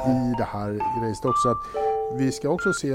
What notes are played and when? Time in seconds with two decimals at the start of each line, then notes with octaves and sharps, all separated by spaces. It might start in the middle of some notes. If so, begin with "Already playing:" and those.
Already playing: C5 E5 G5 A#5
0.34 A#5
0.80 A5
1.27 D6
1.74 A4 D5 G5
2.59 F6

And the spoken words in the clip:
i det här racet också. Att vi ska också se